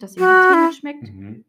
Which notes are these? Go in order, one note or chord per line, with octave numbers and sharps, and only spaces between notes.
F#4
E4